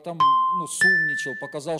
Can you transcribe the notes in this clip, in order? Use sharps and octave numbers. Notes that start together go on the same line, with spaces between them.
C6
A6